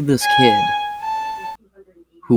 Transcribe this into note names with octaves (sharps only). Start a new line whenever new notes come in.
G#5
A5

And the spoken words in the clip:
at this kid who